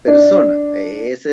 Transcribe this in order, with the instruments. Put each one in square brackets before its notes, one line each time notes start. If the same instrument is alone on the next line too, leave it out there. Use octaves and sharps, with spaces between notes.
[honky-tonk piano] D4